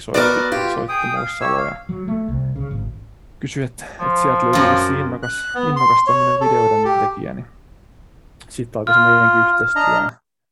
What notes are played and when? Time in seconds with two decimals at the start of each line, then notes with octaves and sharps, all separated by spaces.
0.14 B3 F#4 A4 A#4 D5
0.52 F4 G4
0.88 G#4 G5 D#6
1.15 F5
1.41 G4 C#5 E6
1.57 F5
1.89 F#3
2.08 A3
2.28 C2
2.56 C#3
2.71 G#1
4.00 F3
4.53 F#2 F4
5.23 F#6
5.54 B3
5.76 C6
6.07 C#5
6.41 A4
6.85 G4
8.87 F4 F6
9.76 D4 D#5 A#5